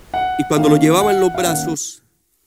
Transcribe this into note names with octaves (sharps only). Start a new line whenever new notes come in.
F#5
D#3 A#3 C#4 F5
F#5
F5
D#3 A#3 C#4 F#5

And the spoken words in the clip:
Y cuando lo llevaba en los brazos,